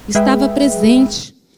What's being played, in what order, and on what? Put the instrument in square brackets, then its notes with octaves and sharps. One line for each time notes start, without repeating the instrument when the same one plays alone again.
[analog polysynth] G#3 G#4 B4 E5 G5